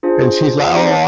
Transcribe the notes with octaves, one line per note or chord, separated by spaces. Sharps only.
D4 F4 G#4 C5
C4 D#4 G4 C5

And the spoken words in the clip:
and she's like, "Oh,